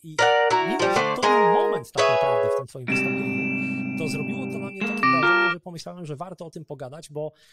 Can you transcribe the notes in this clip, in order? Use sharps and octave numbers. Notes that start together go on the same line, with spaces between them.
A#4 D5 F#5
E4 F#4 A#5
F3 G3
D3 A3 C5 D5
G#3 G#4 A#4
G#4 B4 C#5 E5
G#2 C3 G3 D7 E7
G#3 A#3 E7
C3 D6 A#6 D7
F4 A4 A#4 D6 F6